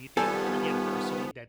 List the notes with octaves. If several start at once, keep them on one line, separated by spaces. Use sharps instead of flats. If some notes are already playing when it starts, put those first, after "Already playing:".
D#3 F3 G3 B3 G4 A4 G#5